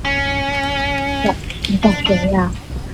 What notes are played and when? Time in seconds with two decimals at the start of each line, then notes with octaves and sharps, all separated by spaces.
0.05 C#4
1.83 D4
2.06 D4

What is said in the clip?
你找谁呀、